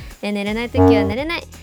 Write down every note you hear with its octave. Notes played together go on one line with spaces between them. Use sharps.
F#2